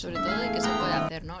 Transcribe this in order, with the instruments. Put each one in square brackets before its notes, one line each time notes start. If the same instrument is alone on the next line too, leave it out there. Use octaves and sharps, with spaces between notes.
[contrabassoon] E1 [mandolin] E5
[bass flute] A3 [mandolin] G#4 F5
[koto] B3 G5 A#5
[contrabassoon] E2 [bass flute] D#3 [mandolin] C5
[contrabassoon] D#1 [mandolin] A3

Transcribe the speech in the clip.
Sobre todo de qué se puede hacer, ¿no?